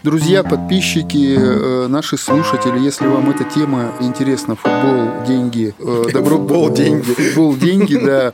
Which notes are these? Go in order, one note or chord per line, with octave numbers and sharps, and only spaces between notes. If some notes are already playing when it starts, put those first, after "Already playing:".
D3
F2
C#2 G#2 G#3 A#3
G#2 C5
B2 D3 D#4
G#3 B3 D4
G2 B3 D4
B2 G3 A3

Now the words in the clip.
Друзья, подписчики, э, наши слушатели, если вам эта тема интересна, футбол, деньги, э, добро... Футбол, деньги. Футбол, деньги, да.